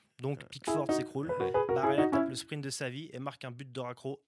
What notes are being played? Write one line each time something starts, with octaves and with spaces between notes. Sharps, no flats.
E4 G#4
D#4 F#4
B4
F#4 A#4
G#4 B4
F#4 A#4
E4 G#4
D#4 F#4
C#4 E4